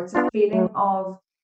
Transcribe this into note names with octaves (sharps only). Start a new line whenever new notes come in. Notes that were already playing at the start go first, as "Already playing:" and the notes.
B3 D4 F4
F#3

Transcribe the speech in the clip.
It's a feeling of